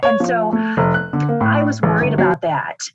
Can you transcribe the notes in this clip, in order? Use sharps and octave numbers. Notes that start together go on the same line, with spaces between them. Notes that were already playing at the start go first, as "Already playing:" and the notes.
C#5
F3
A3
F1
F#6
D3
A#3
A2
A1
G1
F#3